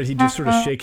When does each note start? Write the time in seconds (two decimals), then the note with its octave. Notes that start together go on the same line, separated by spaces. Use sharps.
0.19 C4
0.46 A#3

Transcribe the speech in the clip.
it. He'd just sort of shake